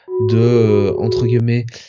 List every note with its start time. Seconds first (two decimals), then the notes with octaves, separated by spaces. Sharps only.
0.08 F#4
0.28 G4
0.39 G#4
0.50 G4
0.64 F#4
0.70 G4
1.02 F#4